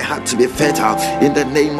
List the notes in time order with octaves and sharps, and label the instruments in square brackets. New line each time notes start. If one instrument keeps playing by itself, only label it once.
[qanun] E3 [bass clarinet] G3 [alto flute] G5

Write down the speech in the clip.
heart to be fertile in the name